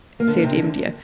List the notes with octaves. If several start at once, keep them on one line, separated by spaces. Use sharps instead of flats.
A#3
D3
D4
C3
D3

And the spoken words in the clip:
erzählt eben die,